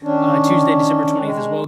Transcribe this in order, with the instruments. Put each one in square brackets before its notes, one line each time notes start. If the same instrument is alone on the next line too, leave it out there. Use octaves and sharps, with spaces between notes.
[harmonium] D#3 C#4 D4
G#3